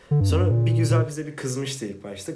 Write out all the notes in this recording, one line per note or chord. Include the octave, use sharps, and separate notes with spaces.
D3
G2
F2
G2
A#2
A#2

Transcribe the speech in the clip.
Sonra bir güzel bize bir kızmıştı ilk başta.